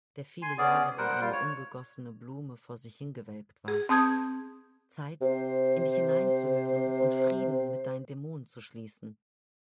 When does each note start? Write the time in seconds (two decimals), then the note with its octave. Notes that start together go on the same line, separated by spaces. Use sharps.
0.42 G#5 C6
0.58 B3 C#4 G#4 D5
0.98 G3 A#4 C5 F#5
1.20 G3 F4
1.32 C#5
3.68 G#4
3.89 C4 A5 D#6 G6 G#6
5.21 C3 C5